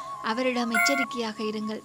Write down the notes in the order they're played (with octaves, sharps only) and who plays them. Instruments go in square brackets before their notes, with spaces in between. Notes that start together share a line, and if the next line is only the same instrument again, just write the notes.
[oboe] F5 [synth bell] F#6 C7 C#7